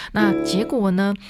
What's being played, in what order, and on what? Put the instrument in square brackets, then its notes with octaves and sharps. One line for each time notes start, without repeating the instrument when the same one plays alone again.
[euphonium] D2 [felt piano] E4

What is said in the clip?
那结果呢，